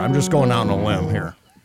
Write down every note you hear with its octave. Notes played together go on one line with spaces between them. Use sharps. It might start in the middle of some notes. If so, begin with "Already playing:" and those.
Already playing: F#3 F#5
F#3
B3
E2
D#3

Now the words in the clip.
I'm just going out on a limb here.